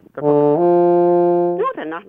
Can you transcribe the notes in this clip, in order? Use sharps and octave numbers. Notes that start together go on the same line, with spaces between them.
D3
F3